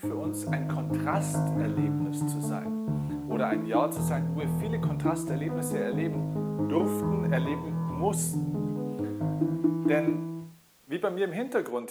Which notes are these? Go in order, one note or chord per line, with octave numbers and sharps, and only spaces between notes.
G#2
G#2
G#1
G#1
G#2
G#1
G#1
G#2
D3
D3
D3
A3
A3
D2
D3
A3
E3
E3
E1
E1
E1
E1
D2
E3
G#1
B3
G#3
G#1
G#1
G#3
G#2
G#3
E2
E1
E2
E1
E1
E1
D3
G#3
B3
G#2
G#1
E3
E3
E3
E3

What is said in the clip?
für uns, ein Kontrasterlebnis zu sein. Oder ein Jahr zu sein, wo wir viele Kontrasterlebnisse erleben durften, erleben mussten. Denn wie bei mir im Hintergrund